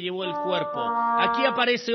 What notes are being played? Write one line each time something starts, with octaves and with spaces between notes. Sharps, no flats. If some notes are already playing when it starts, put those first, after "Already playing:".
D4
A#3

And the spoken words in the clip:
llevó el cuerpo. Aquí aparece